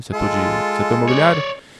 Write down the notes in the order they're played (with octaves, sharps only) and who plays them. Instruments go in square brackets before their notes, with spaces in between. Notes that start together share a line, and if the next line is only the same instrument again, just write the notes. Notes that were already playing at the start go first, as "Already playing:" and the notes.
[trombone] G#3 [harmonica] F4 A4
[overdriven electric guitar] C#5 D5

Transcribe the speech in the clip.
Setor de setor imobiliário